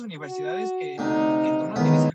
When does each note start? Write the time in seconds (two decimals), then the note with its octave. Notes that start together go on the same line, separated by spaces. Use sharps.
0.19 F#4
0.98 D2 C3 D#4
1.76 C#2 D#3 E3 B3